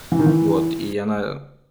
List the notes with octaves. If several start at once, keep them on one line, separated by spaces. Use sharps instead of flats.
E3
D#3
E3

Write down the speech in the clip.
Вот, и она,